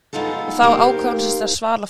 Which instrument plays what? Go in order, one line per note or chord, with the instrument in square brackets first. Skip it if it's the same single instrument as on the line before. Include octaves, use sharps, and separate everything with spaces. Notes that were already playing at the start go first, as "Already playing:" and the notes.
[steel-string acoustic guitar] G#3 B3 D#4 F4 A4
A#3 D#4 G4 A#4 C5